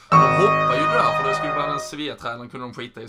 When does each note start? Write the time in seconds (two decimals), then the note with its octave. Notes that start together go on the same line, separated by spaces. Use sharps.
0.12 G#1 D#5 C#6 E6